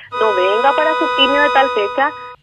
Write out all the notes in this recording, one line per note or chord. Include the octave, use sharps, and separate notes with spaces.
B4 D#6